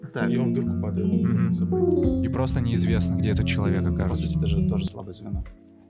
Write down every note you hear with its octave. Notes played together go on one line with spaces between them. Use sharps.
F3 A#3
F3
F#2
F#2
F#3
G#3
F3 A#3
F3
F#2
F#4
F#2 F4
D#4
C#4
F2 C4
C3
F2
F3
F2
C3
F2
F3
D#2
D#3
D#2
F#3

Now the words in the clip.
Так, И он в дырку падает Мгм. под собой. И просто неизвестно, где этот человек по окажется. сути, это же тоже слабое звено.